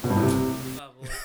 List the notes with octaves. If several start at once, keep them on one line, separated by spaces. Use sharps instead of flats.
B2
G2
A2
C3